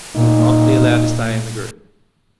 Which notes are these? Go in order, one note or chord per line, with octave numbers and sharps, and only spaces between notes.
A#2 D#4